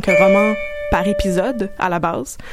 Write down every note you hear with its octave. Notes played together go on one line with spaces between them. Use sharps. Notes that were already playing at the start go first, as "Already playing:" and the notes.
D5 C#7 D7